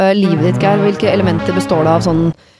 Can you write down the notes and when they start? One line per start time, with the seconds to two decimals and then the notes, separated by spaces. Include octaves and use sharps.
0.24 G3
0.37 B2
0.60 D#3
1.03 G#2
1.39 C#4
1.73 C3
1.85 A2
2.07 D#1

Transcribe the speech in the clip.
livet ditt, Geir. Hvilke elementer består det av sånn